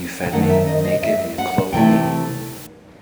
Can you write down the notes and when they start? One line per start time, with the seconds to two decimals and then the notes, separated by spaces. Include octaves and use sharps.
0.23 G5
0.32 F#2 D#3 A3 D#4 F#5
0.49 E5
0.67 D#5
0.77 C5
0.84 D#5
1.03 E5
1.38 F#5
1.73 C3 E3 A3 E4 G5